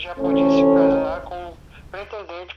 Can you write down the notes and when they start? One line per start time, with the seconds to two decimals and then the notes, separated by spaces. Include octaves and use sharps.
0.17 D2 C3 E3 A3 C#4